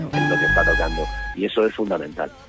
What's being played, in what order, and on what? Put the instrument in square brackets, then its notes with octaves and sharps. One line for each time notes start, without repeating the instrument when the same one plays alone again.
[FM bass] D3 [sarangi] G#5
[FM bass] G1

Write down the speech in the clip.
En lo que está tocando. Y eso es fundamental.